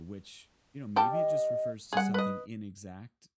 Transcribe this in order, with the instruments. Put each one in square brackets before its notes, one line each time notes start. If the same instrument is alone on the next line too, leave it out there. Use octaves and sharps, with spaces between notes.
[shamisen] G3 G5 A5
[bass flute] D#5
[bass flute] G3 [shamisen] G#4 F#5
[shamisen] B4 D#5